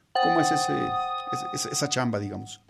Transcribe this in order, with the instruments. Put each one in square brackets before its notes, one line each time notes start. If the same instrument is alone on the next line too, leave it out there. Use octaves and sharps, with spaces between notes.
[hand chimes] C5 G5 A6 [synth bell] F#5 [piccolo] D#6